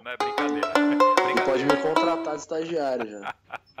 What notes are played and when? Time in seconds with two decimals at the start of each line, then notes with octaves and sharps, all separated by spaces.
0.20 G#4
0.38 D3
0.63 E5
0.75 D4
1.00 C5
1.17 F#3
1.37 F#3
1.70 C#4
1.96 E4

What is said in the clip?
não é brincadeira. brincadeira. E pode me contratar de estagiário já.